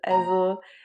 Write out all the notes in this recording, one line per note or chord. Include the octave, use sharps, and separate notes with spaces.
A#5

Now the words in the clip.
Also